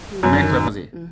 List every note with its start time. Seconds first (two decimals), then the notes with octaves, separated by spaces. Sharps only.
0.23 F#2 F#3
0.42 D#3